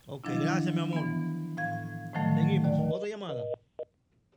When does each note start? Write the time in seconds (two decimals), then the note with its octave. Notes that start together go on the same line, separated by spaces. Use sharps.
0.24 D#3 F3 F#3 D4 E4
0.93 E3 B3
1.57 A2 F5 G#6
2.14 A2 D3 D#3 F3 F#3 A3
2.64 D#2 D5